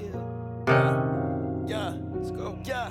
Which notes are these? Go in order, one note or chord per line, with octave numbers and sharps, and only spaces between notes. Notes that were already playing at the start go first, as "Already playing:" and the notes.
C3 D#3 C#4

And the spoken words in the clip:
yeah, yeah, Yeah, let's go. yeah.